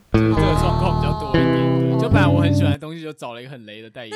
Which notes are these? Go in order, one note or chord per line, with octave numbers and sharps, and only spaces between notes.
A2
G1 D#3
D#1
C3 E3
G2 C#3 D4